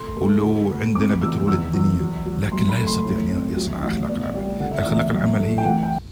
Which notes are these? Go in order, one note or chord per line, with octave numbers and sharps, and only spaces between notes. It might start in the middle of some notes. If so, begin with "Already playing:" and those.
Already playing: A3 C6
A3
D2
D2
C4 D6
E2 E6
E2 E6
E2
F#3
F#3
F#2 C6
B5
A3
C6
A2
C4
F#3
A1
B3 D5
G3 D5
D3 F#5
E5
E2 D5
E5
F#2
A3
G5
E3 F#5
G5